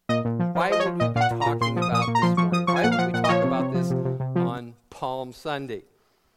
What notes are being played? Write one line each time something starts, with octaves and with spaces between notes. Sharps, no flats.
A#2 D#5
A#2
F3
F3 C5
F3 D#5
C#5
F3
A#2 D#5
A#2 F5 F#5
A#2
A#5
A#2
A#2 C6
F3
D#6
A#2 D#6
C#6
A#2
A#5
F3 C6
F3 C#6
F3 D#6
F3 C#6
G#5
A#2 F#5
F5
F3 F#5
A#2 F#5
D#5
F3 C#5
C3
C3
F3
C3
C3
C3
F3